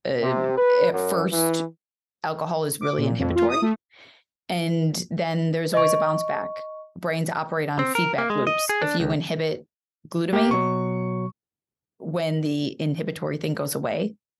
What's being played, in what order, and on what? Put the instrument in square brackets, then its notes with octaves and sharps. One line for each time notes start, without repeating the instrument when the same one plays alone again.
[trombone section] C3
B4
F#2
E3
[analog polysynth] D6
A#2
F2
F4
D#6
A3
[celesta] D#5 C#6
[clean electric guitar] C4
A#4
A#3
G#3
D#5
G#4
D4
C#2
[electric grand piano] A#3 G4
[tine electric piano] B2 F#3 [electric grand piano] C#6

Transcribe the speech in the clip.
Uh, at first, alcohol is really inhibitory, and then there's always a bounce back. Brains operate on feedback loops. If you inhibit glutamate, when the inhibitory thing goes away,